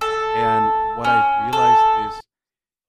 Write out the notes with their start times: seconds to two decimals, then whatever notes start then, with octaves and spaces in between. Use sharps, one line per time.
0.01 A4
1.04 C#4
1.53 A4